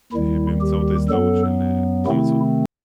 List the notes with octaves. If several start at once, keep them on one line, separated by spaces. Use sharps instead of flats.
D#2 D#3 G3 E4
G4
F#2 F#3 B3 A4
C3 D#3 A3 C4 E4